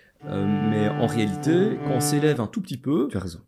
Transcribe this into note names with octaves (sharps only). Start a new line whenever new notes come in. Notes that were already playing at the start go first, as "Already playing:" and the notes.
D3
C3
D3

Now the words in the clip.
Euh, mais en réalité, quand on s'élève un tout petit peu, tu, as raison.